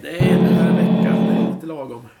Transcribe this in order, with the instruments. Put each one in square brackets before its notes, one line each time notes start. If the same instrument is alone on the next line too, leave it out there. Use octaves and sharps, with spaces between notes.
[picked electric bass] C#3 F3 F#3 A3